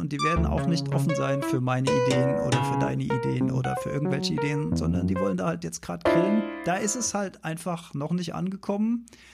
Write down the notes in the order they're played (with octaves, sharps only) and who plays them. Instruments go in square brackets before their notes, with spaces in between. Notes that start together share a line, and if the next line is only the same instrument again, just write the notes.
[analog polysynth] D6
D2
C#3
C#3
C#5
E4
[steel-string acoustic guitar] B4
E2
C#3
[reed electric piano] A#4
C3
F#5
C5
F#3
A#4
E2
F#2
C5
[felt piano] D4 E4 F4 C5 D#5